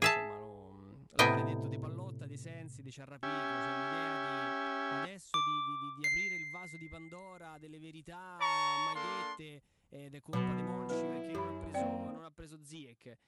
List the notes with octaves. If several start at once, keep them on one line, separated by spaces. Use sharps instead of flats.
G#4 E5 A5
A2 C3 B3 D#5 G5 G#5
C#4 G4 E5 G#5
D6
C7
C#5 A5 A#5 C#6
A#3 D4 A4 C6
B2 F#3
E4 B4
F#2 G4 B5
A#3 C4 D5 G5